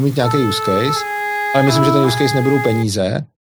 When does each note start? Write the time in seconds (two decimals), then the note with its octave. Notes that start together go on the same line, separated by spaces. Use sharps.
0.22 A4
0.95 G#4
1.67 E4
2.04 G#4
2.40 G#4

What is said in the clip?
mít nějaký use case, ale myslím, že ten use case nebudou peníze,